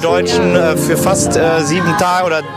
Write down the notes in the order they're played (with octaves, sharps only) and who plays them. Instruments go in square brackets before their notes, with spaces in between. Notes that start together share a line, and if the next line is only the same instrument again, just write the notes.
[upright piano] F2 A4
F2 A4
F2 C5
D3
C5
F2
D5
D3
F5
D3 G5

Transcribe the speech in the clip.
Deutschen äh, für fast äh, sieben Tage oder